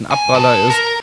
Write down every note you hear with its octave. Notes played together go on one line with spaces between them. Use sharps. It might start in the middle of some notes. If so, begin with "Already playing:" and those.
G#5
B4 A5
A#4